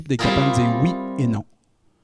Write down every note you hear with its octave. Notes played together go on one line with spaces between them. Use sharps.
G3 C4 E4 F4 G#4 A#4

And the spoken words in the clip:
puis d'être capable de dire oui et non.